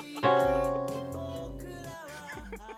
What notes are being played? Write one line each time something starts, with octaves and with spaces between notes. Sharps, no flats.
C3 C#4 F#4